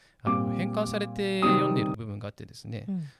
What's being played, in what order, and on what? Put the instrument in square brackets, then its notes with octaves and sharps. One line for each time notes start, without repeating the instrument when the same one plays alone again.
[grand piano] A#2 G3 C4 D6
C3 D#3 G3 C4 D#6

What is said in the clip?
あの変換されて読んでいる部分があってですね、うん、